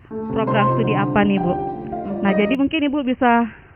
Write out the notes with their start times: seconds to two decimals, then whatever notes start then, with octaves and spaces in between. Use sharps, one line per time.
0.11 A3
0.29 C3
0.47 D#4 C5 C6
0.65 F3
0.83 D3
1.02 G3
1.19 D#4
1.37 F3 G4 G5
1.56 F4
1.73 A3
1.91 D#4 F4 F5
2.10 F3 D5
2.27 G3 D#4 D#5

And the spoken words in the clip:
program studi apa nih Bu. Hmm. Nah jadi mungkin Ibu bisa